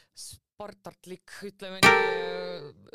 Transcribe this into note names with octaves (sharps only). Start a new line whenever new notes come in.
G4 A4 A#4